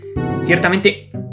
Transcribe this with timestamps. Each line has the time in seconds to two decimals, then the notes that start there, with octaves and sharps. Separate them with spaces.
0.16 C3 E3 B3 D#4 F#4 A4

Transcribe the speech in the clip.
ciertamente